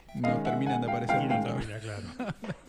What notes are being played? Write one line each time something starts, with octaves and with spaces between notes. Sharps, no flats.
D#3 G#3 C#4 D#5 F5
E5 F#5
F#5 G#5
F5 G5
D#3 G#3 C#4 F5 G5
F5 G5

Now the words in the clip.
no terminan de aparecer Y no nunca. termina, claro.